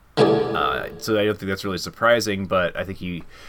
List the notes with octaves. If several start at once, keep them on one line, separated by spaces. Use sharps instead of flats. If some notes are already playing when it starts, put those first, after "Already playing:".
D3 G3 B3 E4 G#4 D5